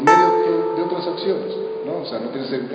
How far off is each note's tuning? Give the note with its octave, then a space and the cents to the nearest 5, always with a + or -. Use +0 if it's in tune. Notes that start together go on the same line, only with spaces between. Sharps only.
A4 +0 A#5 -5